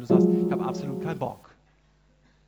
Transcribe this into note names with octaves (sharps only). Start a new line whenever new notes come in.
F3 F#3 G#3